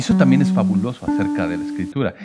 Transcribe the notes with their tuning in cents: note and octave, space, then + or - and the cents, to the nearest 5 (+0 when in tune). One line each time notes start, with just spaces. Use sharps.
F#3 +20
D4 +0